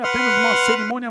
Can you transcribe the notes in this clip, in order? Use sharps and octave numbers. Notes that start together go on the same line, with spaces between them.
B4 F#5 C6 F6